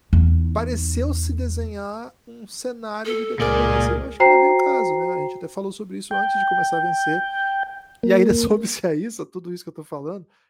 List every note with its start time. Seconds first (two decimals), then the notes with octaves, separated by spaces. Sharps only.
0.13 E2 D#4
3.05 A4
3.40 C#2 A#2 G#4 A#4 D5
4.20 F#4 C5 G5 A#5 C7
6.11 G5
8.03 A#3